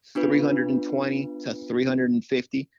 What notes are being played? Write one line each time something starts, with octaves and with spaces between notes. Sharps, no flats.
B3 D4 F4 B4